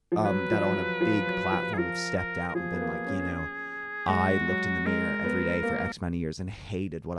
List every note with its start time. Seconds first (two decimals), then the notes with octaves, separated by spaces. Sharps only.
0.12 F3
0.24 F#3 B4
0.51 F3
0.62 F#3
1.01 F3
1.27 F#3
1.52 F3
1.74 G#4
1.78 F3 A#4
2.17 A#4
2.48 A#4
2.55 F3 G#4
2.73 B3
2.81 A#3
3.07 C#4
4.08 G#3 F#4
4.47 F#3
4.86 G#3 A#4
5.24 B3
5.63 A#3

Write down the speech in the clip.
um, that on a big platform have stepped out and been like, you know, I looked in the mirror every day for X amount of years and hated what